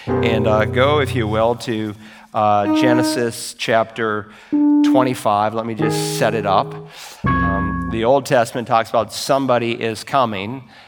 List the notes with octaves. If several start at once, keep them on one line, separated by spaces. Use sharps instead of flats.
B1 F#2 B3 G4 A#4 C5
D#4
D4
D#3 G#4
C2 F#2 F3 C4 C#6 G#6